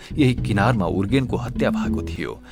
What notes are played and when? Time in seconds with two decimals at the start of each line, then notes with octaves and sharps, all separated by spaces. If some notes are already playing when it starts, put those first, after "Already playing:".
0.11 E1
0.38 B1
0.86 G2
1.09 E2
1.29 B2
1.55 A3
1.84 E2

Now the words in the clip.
यही किनारमा उर्गेनको हत्या भएको थियो